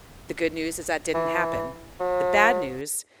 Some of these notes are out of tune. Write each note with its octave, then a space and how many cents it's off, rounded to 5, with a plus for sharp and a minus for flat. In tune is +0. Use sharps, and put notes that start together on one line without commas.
E3 +0
F#3 -45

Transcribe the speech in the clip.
The good news is that didn't happen. The bad news